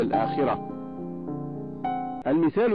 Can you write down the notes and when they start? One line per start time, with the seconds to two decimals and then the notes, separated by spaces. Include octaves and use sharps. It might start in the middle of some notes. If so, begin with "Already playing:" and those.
Already playing: F3 C4
0.12 D3 G5
0.41 G#3
0.69 C4
0.98 F3
1.27 D3
1.55 G#3
1.84 C4 F#5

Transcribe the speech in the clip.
الآخرة. المثال